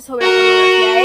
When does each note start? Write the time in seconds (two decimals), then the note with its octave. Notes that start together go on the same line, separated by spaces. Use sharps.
0.21 F#4 A#4